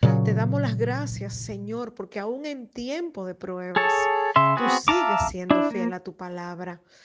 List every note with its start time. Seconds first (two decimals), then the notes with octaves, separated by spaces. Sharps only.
0.03 A#2 C#3 F#3
3.76 G#4 A4 C#5 A5
4.36 C#3 E5 C6
4.57 B3 C4 F#4 G#4
4.88 E5 F5 A5 A#5 D6
5.51 D4 E4
5.71 A#3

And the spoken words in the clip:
Te damos las gracias, Señor, porque aún en tiempo de pruebas, Tú sigues siendo fiel a tu palabra.